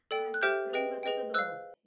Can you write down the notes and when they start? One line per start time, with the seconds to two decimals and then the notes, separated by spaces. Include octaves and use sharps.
0.11 A4 D5 G5
0.34 F#6
0.41 G4 C5 E5 G5 F6 G6
0.73 G#4 B4 D#5 G5
1.03 G#4 B4 D#5 G5
1.34 C5 F5 E6 F#6